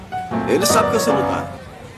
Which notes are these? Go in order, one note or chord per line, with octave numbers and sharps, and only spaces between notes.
F#5
A#2 F#3 A3 C4
D5
G#2 D#3 F#3 B3 D#5
D5
C#5
F#2 C#3 F#3 B3 D5